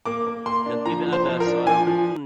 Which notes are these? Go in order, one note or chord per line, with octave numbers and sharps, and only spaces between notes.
A#3 D6
A#3
A#3 C6
D4
F3 A#5
F3
C5
F3
A#4
D4
F3 G#5
F3